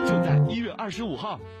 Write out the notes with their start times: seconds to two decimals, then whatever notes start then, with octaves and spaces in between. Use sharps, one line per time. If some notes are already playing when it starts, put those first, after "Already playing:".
Already playing: C4 F4 A#4
0.08 F3
0.29 D3